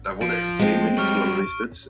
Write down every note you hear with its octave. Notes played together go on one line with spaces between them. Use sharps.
F3 D7
G#3 C4
F#3 G3 C#6 F6